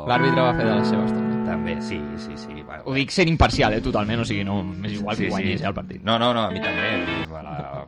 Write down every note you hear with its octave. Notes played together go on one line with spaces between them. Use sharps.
E3 B3 B5 F#6 G6 C#7
B2 A3
D#1 G2 C4
G#1
D#3
G#3
F#3 A3 B3
A3
G3 D#4 D5 G#5
A3 C#4 B4 C5 E5 G5
C4 D#4 F4
A2 C#3 E3 A#3 A4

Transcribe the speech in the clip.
L'àrbitre va fer de les seves, també. També, sí, sí, sí. Bueno, Ho dic sent imparcial, eh, totalment, o sigui, no, m'és igual Sí, que sí. guanyés eh, el partit. No, no, no, a mi també, vull dir, me la...